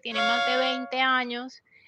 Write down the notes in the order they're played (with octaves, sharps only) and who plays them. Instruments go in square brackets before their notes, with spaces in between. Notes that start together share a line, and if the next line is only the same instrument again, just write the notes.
[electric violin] C#5 F5